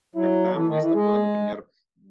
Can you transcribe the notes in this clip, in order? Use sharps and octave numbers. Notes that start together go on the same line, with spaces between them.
F#3 E4
E3 A4
D#3
E3
G#3 G#4